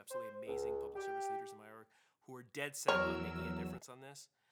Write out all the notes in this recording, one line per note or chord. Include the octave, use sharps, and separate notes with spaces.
C5
C#2
G4
E2 F#3 A#4 C#5 E6